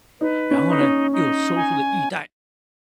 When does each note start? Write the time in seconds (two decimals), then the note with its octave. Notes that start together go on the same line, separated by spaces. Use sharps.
0.21 D#4 B4
0.51 C#4
0.67 D#4
0.81 C#4
1.11 D#4
1.55 G#5